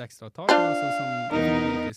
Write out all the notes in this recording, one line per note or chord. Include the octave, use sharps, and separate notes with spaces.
D4 F4 C5 F5
E2 B3 D#4 A#4